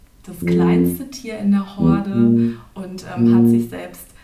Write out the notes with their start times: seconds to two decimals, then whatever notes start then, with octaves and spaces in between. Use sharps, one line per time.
0.42 F2
1.80 E2
2.14 A#2
3.16 A#2